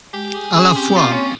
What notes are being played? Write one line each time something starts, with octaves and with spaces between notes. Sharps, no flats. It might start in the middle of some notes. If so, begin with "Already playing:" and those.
G#3 G4
G#4
C#4 G#4
C4 G4
A#3 F4
C4 C#4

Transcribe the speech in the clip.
à, la fois,